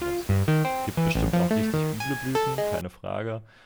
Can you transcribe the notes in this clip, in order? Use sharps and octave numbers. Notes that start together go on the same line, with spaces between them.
F4
G2
D#3
C4
E3
A1
F3
A3
D#3
G#5
A4
G#3